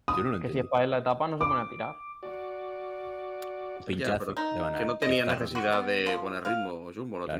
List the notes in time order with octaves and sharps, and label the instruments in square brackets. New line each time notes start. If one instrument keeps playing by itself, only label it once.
[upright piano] D#6
D6
[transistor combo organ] F#4 D5
[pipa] D#4
D#5
C4
F#4
B3
F3
F5